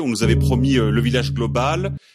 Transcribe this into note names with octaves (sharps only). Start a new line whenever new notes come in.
D#2 C#3 G3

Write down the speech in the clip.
On nous avait promis le village global